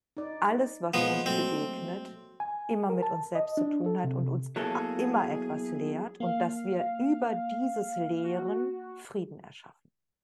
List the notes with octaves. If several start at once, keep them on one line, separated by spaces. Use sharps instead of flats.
D#4 D5
F3 G#3 A#3 B3
F#3 A3 C4
G#5
A#4
A5
D#5
D4
A4
C3
F#3 A#3 B3 E4 G#4 A4 C#5
A#3 F5
F#4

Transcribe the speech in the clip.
alles, was uns begegnet, immer mit uns selbst zu tun hat und uns immer etwas lehrt und dass wir über dieses Lehren Frieden erschaffen.